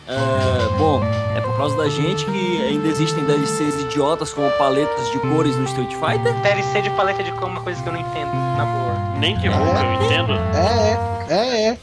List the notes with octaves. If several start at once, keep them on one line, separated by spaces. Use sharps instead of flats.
A#2 C5
G2
F2
C5
G2
A2 D5
A2
C5
A#2
D3 A4
D#3
D3
G3 A#4
A3
G3 A4
D#3
D#3
D5
A#4
C3 A4
G4
A#2
C3 F4
C3
A2
A#2
G2
A2
F2
G2 C4
G2
A2
G2 A3
F2
G2
G2 A#3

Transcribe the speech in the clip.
é, bom, é por causa da gente que ainda existem DLCs idiotas como paletas de cores no Street Fighter? DLC de paleta de cor é uma coisa que eu não entendo, na boa. Nem de É? eu entendo. É, é, é, é.